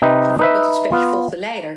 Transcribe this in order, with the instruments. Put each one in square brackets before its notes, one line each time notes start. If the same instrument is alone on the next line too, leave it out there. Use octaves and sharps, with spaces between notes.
[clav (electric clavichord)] C3 D#4 B4
D#4 B4 E5
B3 F4